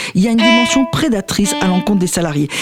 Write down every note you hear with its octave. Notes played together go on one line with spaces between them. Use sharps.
E4
D4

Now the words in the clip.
Il y a une dimension prédatrice à l'encontre des salariés.